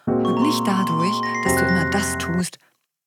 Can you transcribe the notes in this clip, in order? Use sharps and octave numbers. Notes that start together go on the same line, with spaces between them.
A#2 G#3 C4 F#4
C#6
A#5
C6
C6
C6
C6
C6
A#6
C7
F2 C3 F#3 C4 F#4 A#6
F#6
A#6